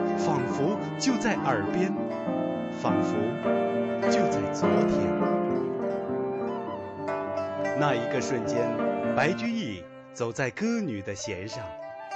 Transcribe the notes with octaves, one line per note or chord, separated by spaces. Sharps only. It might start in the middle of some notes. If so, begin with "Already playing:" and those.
Already playing: G2 F3 G#3 D4 F4
G2
F3 G#3 D4 F4
D#3
G#3 D4 F4
D#3
G#3 D4 F4
A#2
F3 C4 D#4
A#2
F3 C4 D#4
A#2
G3 A#3
A#2
G3 A#3
D3
F3 G#3 D4 F4
D3
F3 G#3 D4 F4
C3
G3 A#3
C3
G3 A#3
G2
D3 G3
G2
D3 G3
D3
G3 A#3
D3
G3 A#3
A#2